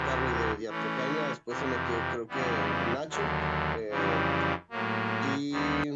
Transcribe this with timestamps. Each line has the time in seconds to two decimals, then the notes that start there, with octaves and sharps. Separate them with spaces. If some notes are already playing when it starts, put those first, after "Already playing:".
Already playing: D2 C3 E3
0.68 E3 A3 C#4
1.48 F2 C3 E3
2.28 F2 C#3 E3 G3 B3
3.09 D#2 D3 F#3
3.89 F2 C#3 E3 G3
4.70 A2 F#3 A#3
5.50 D#2 D#3 G3 B3